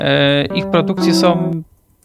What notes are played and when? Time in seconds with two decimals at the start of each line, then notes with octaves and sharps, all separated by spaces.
0.50 G3
0.97 F#3 C4 E4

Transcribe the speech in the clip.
ich produkcje są